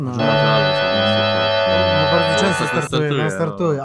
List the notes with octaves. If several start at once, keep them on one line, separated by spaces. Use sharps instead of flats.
E2 D3 B4 C#5 E5 G5 A5
G#2
F#2